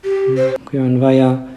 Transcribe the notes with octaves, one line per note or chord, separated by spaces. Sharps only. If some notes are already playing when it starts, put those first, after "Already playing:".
G4
C5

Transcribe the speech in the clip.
kui on vaja